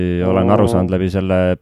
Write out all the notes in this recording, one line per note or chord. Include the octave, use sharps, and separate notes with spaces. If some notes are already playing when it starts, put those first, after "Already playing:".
A#2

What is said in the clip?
olen aru saanud läbi selle